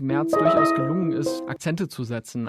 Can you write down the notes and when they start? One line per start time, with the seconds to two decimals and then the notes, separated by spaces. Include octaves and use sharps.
0.10 E4
0.33 G#4 C#5 D#5
0.45 E5
0.56 E4 D#5
0.80 C5
1.03 E4
1.26 C5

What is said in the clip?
Merz durchaus gelungen ist, Akzente zu setzen.